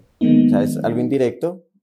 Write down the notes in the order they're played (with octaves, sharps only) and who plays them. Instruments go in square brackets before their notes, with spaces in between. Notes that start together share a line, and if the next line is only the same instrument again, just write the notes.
[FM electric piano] D#3 F#3 G#3 A#3 B3 D#4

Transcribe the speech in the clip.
O sea, es algo indirecto.